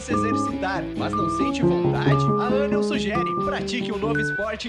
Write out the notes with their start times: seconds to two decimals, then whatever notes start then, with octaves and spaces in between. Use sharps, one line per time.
0.10 G#2
0.31 C#4
0.53 C#4
0.75 E3
0.97 G#2
1.19 E3
1.40 C#4
1.63 F3
1.84 C#2
2.06 C#3
2.28 G#3
2.49 G#3
2.72 G#3
2.94 G#3
3.15 F3
3.37 G3
3.59 G3
3.81 G3
4.02 D3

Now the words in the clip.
se exercitar, mas não sente vontade? A Anel sugere: pratique um novo esporte